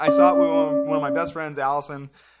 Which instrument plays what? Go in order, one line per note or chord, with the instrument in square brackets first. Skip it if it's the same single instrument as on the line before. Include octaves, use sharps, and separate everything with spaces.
[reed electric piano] C#4 D5